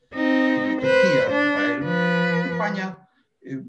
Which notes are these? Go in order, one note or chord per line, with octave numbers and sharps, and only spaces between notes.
C4 D#4
B4 C5
D4
F3 B4